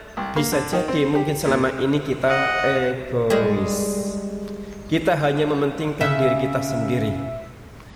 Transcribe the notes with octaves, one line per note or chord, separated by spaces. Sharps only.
C2
A#3
D3
D#3
C4
G4
A#2
D#5 F#5
G3 G#3
C#3 E5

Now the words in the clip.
bisa jadi mungkin selama ini kita egois kita hanya mementingkan diri kita sendiri